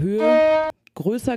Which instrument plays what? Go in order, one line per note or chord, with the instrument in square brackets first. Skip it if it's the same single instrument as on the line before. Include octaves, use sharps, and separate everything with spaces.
[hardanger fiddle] D#4